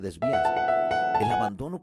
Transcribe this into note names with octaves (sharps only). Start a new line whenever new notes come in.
E5
F#5
A5
F#5
E5
F#5
A5
G#5
F#5